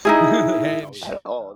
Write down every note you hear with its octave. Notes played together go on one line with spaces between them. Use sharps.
D#4 E4 G#4